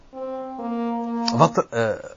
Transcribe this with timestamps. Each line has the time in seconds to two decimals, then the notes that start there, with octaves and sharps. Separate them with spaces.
0.14 C4
0.59 A#3
1.04 A#3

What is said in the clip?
Wat eh,